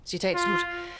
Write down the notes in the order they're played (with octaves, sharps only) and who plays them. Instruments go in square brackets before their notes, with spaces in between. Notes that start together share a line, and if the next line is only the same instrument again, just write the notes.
[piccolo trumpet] F4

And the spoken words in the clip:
Citat slut.